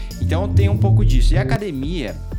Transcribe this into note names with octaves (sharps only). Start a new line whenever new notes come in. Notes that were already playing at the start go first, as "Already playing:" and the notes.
F2
G#2
A2
D#1
C3